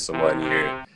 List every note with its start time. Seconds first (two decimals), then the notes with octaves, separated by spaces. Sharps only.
0.12 C3
0.41 C3